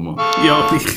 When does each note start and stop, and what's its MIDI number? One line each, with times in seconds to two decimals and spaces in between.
0.19 0.74 69
0.19 0.74 77
0.19 0.74 85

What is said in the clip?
machen. Ja, ich,